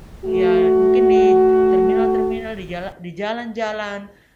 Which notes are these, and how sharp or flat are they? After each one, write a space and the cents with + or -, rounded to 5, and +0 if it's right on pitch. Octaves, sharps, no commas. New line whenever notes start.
A3 +0 F#4 +20